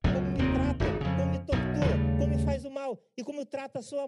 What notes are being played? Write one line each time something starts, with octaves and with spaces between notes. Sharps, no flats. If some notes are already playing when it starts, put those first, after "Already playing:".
C#2 F#2 B2
F1 D#2 D#3 C4
D1 G#1 C#2
F2 C#3
B1 F#2 B2
D#2 C#3 G3 A3